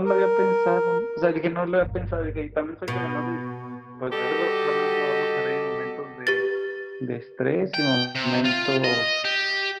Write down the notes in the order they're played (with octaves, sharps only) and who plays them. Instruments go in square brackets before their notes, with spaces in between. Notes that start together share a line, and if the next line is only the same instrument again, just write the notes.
[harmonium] A#4
[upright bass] G1 A#2
[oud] B2
[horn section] G3 F#4 G4 A4 D#5
[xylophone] G4 B4 A6
[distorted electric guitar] G5
C3
F4
D#5
G4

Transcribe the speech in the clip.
lo había pensado, o sea, dije, no lo había pensado, dije, también soy venenoso, pues eso solamente lo vamos a ver en momentos de, de estrés y momentos